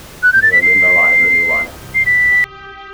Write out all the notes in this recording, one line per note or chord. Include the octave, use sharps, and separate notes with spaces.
F#6
G6
A6
B6
C7
C7
B6